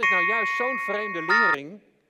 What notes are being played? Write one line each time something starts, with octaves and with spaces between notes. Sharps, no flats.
C#6 A#6 C7 C#7 D#7
A#5 D#6 F6 A6 A#6